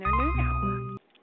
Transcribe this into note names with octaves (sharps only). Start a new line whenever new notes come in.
C2 D#6
C6
D#6
B2
G3